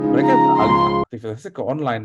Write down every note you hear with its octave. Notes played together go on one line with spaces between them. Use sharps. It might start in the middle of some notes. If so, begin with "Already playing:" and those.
Already playing: C#3 F3 G#3 D#4 G#4
A#5
C#2 C#3 F3 G#3 C6